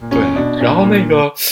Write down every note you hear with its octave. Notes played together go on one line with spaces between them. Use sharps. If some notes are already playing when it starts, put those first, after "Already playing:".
Already playing: A#2
E2 C#4
B2 D4
A#2 D4
A#2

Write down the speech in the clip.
对啊，然后那个